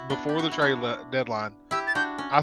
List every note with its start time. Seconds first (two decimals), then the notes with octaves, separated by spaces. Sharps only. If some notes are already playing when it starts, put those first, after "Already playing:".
Already playing: E4 F#4
0.10 B3 D4
0.29 G4
0.39 F#4
0.52 E4
0.62 D4 F#4
1.71 E4 G4 E6
1.87 A6
1.95 D4 F#4 G6
2.18 C#4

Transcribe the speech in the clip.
before the trade le- deadline, I